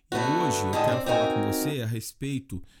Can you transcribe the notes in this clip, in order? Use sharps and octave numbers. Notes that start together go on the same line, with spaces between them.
D3 A3 B3 F#4
G#2 D3 G4 G#4 D#5 A5
C4 D5
C4 D#4 F#4 A#4 G#5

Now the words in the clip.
E hoje eu quero falar com você a respeito